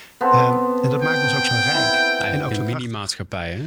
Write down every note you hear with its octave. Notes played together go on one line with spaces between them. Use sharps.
B3 C4 A4
G5
E4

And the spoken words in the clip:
Um, en dat maakt ons ook zo rijk. en ook een mini-maatschappij, hè?